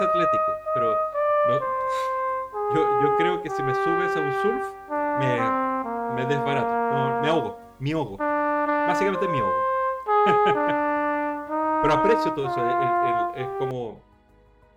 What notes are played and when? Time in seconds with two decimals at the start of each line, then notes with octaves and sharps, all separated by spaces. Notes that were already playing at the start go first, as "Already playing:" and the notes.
Already playing: D#5
0.66 D#5
1.14 D5
1.61 C5
2.55 G#4
3.49 G4
4.90 D4
5.38 C4
5.85 A#3
8.20 D4
8.67 D4
9.15 C5
10.08 G#4
10.55 D4
11.50 D#4
12.44 F4
13.38 G4